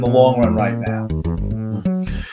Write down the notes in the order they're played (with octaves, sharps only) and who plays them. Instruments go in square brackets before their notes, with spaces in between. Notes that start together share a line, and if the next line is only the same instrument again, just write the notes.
[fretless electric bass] A#2
F2
A#2
A2
D#2
E2
G1
A2
F#3
D1